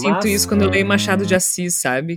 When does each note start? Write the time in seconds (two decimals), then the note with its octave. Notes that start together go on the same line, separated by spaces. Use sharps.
0.23 F2
0.54 F#2
0.83 G#2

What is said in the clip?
sinto isso quando eu leio Machado de Assis, sabe?